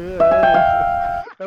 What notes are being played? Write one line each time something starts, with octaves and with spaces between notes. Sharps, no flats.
E5
G#5
G5
F5